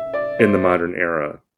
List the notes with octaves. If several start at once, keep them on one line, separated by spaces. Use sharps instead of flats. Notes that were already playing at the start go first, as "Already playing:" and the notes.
Already playing: E5
D5
C5